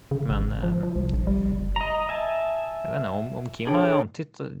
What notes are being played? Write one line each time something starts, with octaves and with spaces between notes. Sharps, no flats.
C#3
G#1
F3
F3
C2
A#1
G3
F#1
D#5 A#5
E5 G#5 A5
D4 G#4 A4 C#5 G5 A5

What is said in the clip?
Men uh, jag vet inte, om, om Kim har antytt